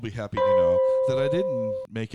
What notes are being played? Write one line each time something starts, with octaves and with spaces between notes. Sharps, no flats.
C5 B5